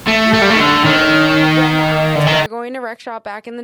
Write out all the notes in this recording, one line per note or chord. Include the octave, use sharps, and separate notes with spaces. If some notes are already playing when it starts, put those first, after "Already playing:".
A3
A3
G3
A3
D#3
D3
D#3
D3
D#3